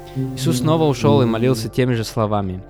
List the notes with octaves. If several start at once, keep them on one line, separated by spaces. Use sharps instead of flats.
C3
B2
A2